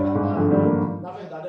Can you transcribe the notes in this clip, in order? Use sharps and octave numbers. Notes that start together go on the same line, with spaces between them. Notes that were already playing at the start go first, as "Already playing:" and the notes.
Already playing: G2
G#2
D3 F3
D#3 G3
G3 A#3